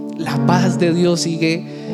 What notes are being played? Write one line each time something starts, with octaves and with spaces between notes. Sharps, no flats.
C#3 A#3